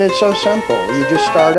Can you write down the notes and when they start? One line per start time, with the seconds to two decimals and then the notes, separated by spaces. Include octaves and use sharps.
0.09 C5
0.32 A4
0.43 A#4
0.55 A4
0.70 A#4
0.89 C5
1.01 C5
1.15 G#4
1.26 A3
1.38 F#5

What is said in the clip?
it's so simple. You just start